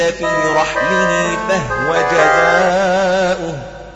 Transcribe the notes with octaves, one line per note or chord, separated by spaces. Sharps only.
E4 D#5
C5 D5 D#5 B5
A3
G#4 C5
G#4 B4 D5 F#5
G4 G#4 C5 D#5 F5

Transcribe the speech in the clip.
في رحله فهو جزاؤه